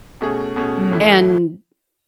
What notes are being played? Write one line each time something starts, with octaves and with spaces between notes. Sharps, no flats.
B2 A3 C#4 G#4
B2 A3 C#4 G#4
A2 E3 A3 E4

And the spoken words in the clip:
Mm. And